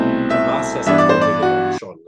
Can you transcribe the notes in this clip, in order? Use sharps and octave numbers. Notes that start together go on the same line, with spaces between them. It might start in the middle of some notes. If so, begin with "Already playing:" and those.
Already playing: C2 B2 A3 C4 E4
E5
G2 E3 B3 D4 E5
D5
C5
D5
F#4